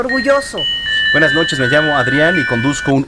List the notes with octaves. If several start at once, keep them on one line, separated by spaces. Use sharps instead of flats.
A#6
A#6
F#7
A6
A6
G6
F#6
D7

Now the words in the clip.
orgulloso. Buenas noches, me llamo Adrián y conduzco un